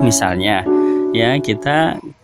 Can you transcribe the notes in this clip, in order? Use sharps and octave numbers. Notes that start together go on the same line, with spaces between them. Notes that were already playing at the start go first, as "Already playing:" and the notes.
Already playing: C#4 E4
D4 F#4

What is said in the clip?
misalnya ya kita